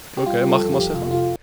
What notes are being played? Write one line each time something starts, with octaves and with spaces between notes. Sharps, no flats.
G4
G3 F4
G4
A4
F2
G4
C3 F4
F4